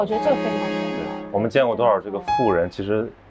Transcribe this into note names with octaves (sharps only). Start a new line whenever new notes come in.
F3 G#3 D#4 G#4 C#5 G#5
G#5